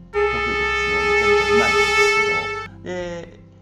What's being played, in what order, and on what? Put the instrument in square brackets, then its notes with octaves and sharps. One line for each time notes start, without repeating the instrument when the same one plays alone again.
[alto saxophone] G#4 [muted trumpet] A4